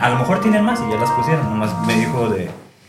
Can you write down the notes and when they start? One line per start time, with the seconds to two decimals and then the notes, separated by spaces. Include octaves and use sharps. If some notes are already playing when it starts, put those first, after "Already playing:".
Already playing: D4 F4 A#5
0.13 A#3
0.42 D4 F4
0.71 A#3 C6
0.90 A#5
1.00 D#4
1.10 C5
1.29 A#3
1.58 D#4
1.87 F3
2.16 C4 F4